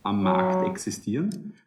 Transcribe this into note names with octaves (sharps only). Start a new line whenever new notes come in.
F#3